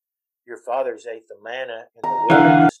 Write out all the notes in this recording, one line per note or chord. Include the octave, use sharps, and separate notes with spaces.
A#5
D3 E3 F5 F#5